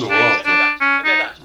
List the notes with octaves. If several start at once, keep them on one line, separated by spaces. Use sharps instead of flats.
D4
D4
C#4
D#4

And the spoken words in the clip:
23, volta. É verdade, é verdade.